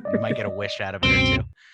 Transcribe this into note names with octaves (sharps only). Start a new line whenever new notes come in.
D5 D#5
C#2 F#2 B2 C4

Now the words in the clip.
you might get a wish out of it or two.